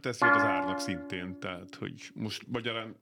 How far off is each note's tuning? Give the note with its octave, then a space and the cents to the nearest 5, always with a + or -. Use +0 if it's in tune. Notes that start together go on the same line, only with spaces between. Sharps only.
C#4 +45 F4 +0